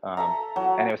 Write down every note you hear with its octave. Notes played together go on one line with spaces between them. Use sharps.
A4 E5 A#5
F#3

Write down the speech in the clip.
Um, and it was